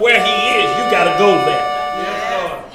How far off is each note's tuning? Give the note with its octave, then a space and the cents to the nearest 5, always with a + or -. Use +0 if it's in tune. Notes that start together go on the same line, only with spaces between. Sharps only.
D5 +0 F#5 -20